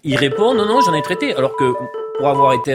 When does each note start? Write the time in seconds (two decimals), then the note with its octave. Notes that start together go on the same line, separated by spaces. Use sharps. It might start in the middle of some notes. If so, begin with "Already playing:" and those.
0.12 D5
0.31 A4
0.51 A4
0.72 B5
0.93 D5
1.13 A4
1.34 A4
1.54 B5
1.74 D5
1.94 A4
2.15 A4
2.35 B5